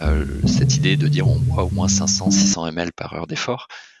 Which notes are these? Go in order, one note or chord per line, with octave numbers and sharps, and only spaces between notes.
C#2
C3 F#3 G#3 B3
D3
E2 B2
G2
G3 D4